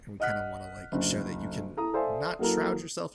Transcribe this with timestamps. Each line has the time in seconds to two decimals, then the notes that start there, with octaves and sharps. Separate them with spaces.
0.20 D#5 F#5 F6 F#6 B6
0.92 F#1 D2
1.77 E4 A4 A#5 D#6
1.94 A4 C5 D5 E5 F5 G#5
2.39 F#3 A#3 E4 A4 A#4